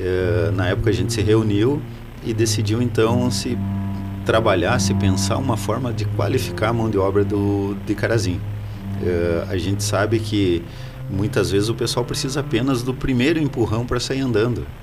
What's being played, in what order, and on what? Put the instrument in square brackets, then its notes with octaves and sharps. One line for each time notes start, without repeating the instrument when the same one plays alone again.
[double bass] G#2
A#2
G#2
G2
G2
F2
G2
G#2
F2
G2
G#2
G2
G#2
C3
C3
D3
C3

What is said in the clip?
na época a gente se reuniu e decidiu então se trabalhar, se pensar uma forma de qualificar a mão de obra do, de Carazinho. Uh, a gente sabe que muitas vezes o pessoal precisa apenas do primeiro empurrão para sair andando